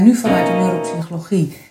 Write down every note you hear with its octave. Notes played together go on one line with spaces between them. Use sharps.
B2 A3 A#3 C4 C#4 D#4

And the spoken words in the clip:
nu vanuit de neuropsychologie?